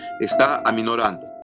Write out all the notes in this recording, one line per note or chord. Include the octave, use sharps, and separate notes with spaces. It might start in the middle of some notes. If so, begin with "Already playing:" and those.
Already playing: F5
E5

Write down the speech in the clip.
está aminorando.